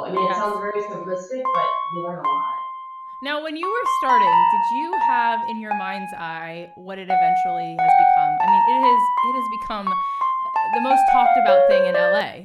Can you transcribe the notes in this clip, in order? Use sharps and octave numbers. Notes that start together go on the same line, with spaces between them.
C6
C6
C#6
C6
C#6
C6
B5
A5
A#5
A5
A#5
G#5
F#5
F#5
G5
F#5
A5
A#5
B5
C6
C#6
C6
A5
G#5
G5
F#5
F5
C#5
C5
D5